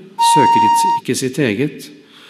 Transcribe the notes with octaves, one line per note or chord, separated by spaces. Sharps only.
A#5